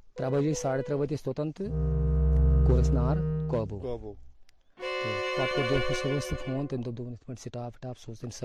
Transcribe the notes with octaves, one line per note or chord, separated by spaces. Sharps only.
B4
B4
C2 D#3
F#4 C5 D5